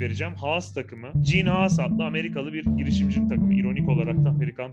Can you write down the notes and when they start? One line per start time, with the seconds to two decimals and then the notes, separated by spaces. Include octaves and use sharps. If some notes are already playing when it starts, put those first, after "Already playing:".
Already playing: G2 D3
1.15 D3
1.27 D3
1.34 E3
1.47 A3
1.52 G3
1.71 E3
1.91 A3
2.66 E2 D3 A3
2.91 G3
3.16 A3
3.37 E3
3.41 G3
3.79 E3
3.88 D3
3.96 E3
4.17 D3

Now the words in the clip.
vereceğim. Haas takımı, Gene Haas adlı Amerikalı bir girişimcinin takımı. İronik olarak da Amerikan